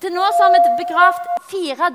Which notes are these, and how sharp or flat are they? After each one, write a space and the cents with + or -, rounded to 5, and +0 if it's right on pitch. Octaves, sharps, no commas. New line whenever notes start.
F5 -10
F5 +5